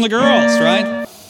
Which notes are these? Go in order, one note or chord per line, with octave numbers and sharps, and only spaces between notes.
A#3 D5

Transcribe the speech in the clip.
the girls, right?